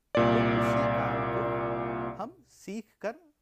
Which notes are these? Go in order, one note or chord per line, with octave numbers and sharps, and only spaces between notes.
C2 A#2 D5